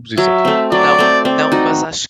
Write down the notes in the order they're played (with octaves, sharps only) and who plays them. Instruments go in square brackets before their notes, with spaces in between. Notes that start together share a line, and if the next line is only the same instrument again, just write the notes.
[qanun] F#3 [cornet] E5
[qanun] A3 C4
[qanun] F#3 [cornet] D5
[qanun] A3 C4
[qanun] C4 [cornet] D5
[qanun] D#4 F#4